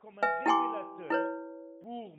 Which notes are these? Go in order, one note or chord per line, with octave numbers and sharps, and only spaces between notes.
B4 E5 G#5
E4 G4 G5 G#5 C6 D6
E4 B4 C#5